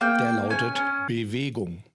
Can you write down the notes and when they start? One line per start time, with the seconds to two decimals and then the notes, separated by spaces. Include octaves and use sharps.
0.01 A#3 G5
0.26 A#3
0.50 C#4 G#5
0.76 C#4